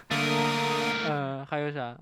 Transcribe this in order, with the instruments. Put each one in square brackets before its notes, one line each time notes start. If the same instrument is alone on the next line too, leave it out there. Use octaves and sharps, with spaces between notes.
[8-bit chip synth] D3 A#3 D#6 [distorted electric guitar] A3 A#4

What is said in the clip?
呃还有啥？